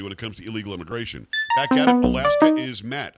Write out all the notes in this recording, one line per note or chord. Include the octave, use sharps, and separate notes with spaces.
A6
A#5
C4
B3
B1
D5
D#4